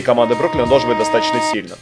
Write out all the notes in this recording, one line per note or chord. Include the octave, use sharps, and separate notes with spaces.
D#4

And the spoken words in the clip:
команды Бруклина должен быть достаточно сильно.